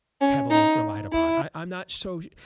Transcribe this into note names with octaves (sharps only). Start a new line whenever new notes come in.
C#4
D#4
E4